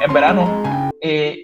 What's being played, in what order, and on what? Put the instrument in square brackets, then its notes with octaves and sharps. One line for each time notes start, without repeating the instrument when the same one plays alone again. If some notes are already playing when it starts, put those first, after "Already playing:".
Already playing: [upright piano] C#6
[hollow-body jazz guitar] C#4 [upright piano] C6
[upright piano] B5
[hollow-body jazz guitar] G#3
[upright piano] A#5
[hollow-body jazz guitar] G#3
[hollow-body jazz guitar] C#3 [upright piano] G#5
[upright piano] G5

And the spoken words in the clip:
en verano, eh,